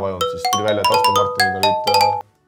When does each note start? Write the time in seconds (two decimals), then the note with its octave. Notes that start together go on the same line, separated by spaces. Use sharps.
0.21 B4 E6
0.45 F#5
0.53 C#6
0.68 D#5
0.84 B5
0.92 B4 A5
1.04 B5
1.16 B4 D#6
1.40 F#5 G#6
1.63 D#5 A5
1.87 B4 G#5
1.94 A5
2.01 G#5